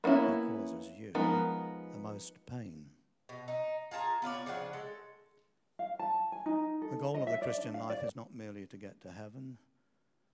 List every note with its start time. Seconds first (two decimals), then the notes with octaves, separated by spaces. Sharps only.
0.04 A#3 B3 C#4 E4
1.15 F3 G#3 B3 D#4 A#4
3.29 B2
3.48 D#4
3.91 F4 G#4 A5 A#5
4.22 B3 F4 C#5 D5
4.46 C#3 F3 D4 F#5
4.73 G#3 A4
5.79 F5
5.99 A5
6.32 G#5
6.46 D#4
6.82 A4
7.14 D#5
7.27 E5
7.42 D5
7.58 D4
7.74 F5
7.90 D5